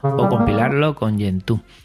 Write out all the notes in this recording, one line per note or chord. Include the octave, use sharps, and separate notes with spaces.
C#3
G3
A#3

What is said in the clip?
o compilarlo con Gentoo.